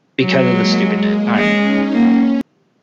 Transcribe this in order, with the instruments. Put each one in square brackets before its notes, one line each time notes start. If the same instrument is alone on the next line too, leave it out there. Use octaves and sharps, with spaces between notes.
[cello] F#3 [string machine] G#3
[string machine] A#3
G#3
A#3
[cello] G#3 [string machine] C#4
[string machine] D#4
[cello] A#3 [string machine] C#4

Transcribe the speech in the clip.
because of the stupid timer.